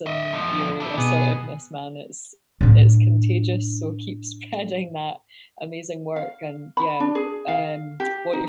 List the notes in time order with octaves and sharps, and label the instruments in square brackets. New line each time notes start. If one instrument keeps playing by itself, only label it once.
[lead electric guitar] D#5 E5
E2 F3
D4 E4
[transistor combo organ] B2 [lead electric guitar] G#4
[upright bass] A2 D4
[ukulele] F5
B5
D4
G#4
F5
G4
D#4